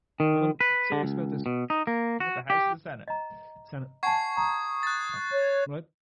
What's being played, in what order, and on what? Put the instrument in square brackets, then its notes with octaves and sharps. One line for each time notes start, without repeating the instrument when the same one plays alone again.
[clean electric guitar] D#3
B4
D3
C#2
B2
D#4
A#3
F#4
G4
[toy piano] D#5 A#5
[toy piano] F#5 G#5 A5 [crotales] C#6 G#6 C7
[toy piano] A#5 [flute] D#6
[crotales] F#6 A6
[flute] C#5